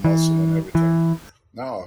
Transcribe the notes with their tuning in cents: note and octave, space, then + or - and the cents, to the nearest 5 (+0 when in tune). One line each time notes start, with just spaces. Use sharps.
E3 -25
E3 +5